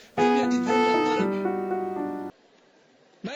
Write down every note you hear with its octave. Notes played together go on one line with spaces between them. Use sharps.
B3 G#4
B3
B3 A4
D#4
G3
F#4
F#4
D4